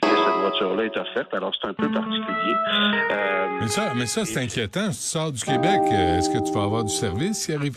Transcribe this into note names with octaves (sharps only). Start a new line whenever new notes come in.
F#3 E4 G#4 B5
A3
A3
E5
G#3
A#4
G#4
G#4
E2 D#4 G4 F5 G#5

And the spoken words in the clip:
que cette voiture-là est offerte. Alors, c'est un peu particulier. Euh, mais ça, mais ça c'est inquiétant. Si tu sors du Québec, euh, est-ce que tu vas avoir du service s'il arrive